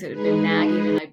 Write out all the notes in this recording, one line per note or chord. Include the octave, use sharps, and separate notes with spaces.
G#3 D#4 G#4 B4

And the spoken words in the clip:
that had been nagging and I'd